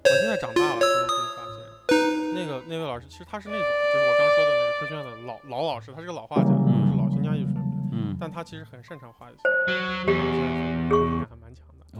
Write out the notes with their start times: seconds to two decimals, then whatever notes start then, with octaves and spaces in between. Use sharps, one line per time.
0.05 C5 C#5
0.56 F4
0.81 C#5 E6
1.09 D#6
1.89 D#4 B4
3.50 D5
6.36 C#3 E3 F#3 G3 A#3
9.45 C5
9.68 F#3
10.08 E2 G4
10.91 G#4 C#6